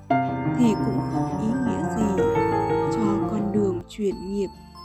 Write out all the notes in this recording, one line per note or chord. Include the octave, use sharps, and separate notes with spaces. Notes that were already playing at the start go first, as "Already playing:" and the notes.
C3 F5
E2
D#3
E2
C3
E2
D3
F#2
F#2
F#2
F3
F#2
A2 A#4
E3 A4
A2 G#4
E3 A#4
E3
A2
F3
A2
A2